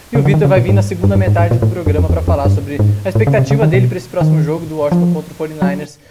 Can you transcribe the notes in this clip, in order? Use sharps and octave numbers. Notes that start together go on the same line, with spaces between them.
C#3
D3
D#3
C#3
A#2
G#2
G2
G2
G#2
G#2
A#2
A2
F#2
F2
E2
F2
G2
G#2
A2
C#3
C3
C#3
D#3
B2
D#3
F3
F#3